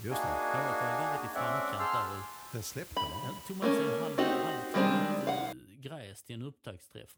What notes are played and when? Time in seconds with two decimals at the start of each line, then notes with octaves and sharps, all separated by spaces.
0.10 A#3 D4 D#4 F#4 G#4 G#5
1.35 A3 C4 C#4 D5 E5 F#5
1.79 G#4 A5 C6 E6 F6 G6
2.97 B5
3.62 A3 A#3 C#4
4.18 C4 D#4 F#4 G4
4.74 D#3 G3 G#3 C4 D4
5.27 F5 F#5